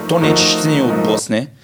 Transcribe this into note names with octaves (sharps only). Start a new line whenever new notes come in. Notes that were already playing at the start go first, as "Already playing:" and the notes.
Already playing: F3 A3 D#4 A#4
F3 A3 D#4 F#4 A#4
F3 A3 D#4 F#4 A#4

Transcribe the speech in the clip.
То не, че ще ни отблъсне,